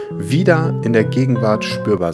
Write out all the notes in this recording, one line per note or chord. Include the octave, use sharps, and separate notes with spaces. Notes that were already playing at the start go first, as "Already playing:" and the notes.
Already playing: G#4
E3
C3
C3
G3 A4
E3
C3 B4
C3
A3 C5
F#3
A#2 C5